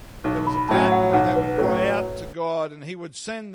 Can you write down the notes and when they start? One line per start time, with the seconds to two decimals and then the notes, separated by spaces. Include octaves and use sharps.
0.24 B1
0.47 B5
0.68 A2 F#3 C#4 A5
0.92 F#5
1.13 B1 F#5
1.36 B4
1.58 A2 F#3 C#4 A4